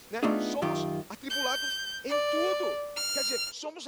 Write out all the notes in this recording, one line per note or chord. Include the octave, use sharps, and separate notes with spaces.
A3 B3 D4 D#4 F4 G#4
F#2 D#3 F4 G4
G6
D5
F6